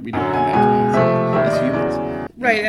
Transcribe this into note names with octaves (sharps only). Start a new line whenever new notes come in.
F#2 D3 F#3
G#5
C#2 B2 G#3 G#5
C3 F3 A3 E5
D#2 D#3 G3 E5
D5
D#5
E2 C#3 F#3 D5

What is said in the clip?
We don't have that capacity as humans. Right, know.